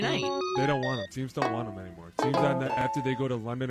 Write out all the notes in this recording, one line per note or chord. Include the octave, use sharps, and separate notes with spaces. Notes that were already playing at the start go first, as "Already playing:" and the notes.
C#3 F#4
C#4
D#6
G#5
D5 A#6
E4 F#4
D#4 A4
F3 E4 G#4
C#5 A5